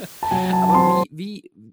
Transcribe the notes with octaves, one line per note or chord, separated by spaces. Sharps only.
A5
F#3 G#5
A5
A5
C4 C6